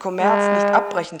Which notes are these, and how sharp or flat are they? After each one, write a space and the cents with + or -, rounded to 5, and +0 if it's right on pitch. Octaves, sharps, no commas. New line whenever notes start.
G#3 -40